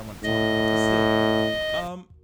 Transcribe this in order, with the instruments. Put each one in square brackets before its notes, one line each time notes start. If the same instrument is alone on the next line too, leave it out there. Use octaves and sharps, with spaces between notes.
[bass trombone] A2 [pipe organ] D#5